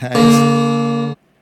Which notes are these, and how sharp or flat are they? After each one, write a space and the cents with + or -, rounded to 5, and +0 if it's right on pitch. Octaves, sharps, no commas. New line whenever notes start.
D3 -45 A#3 +0